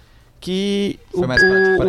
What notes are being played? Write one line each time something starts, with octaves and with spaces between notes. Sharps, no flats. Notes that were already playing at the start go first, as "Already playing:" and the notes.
G#6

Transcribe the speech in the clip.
que o, o- o para.